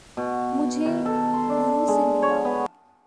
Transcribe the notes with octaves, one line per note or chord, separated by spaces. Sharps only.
B2
D#3
A4
C6
D4
G#3
C#5
B3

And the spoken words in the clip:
मुझे गुरु से मिलाओ।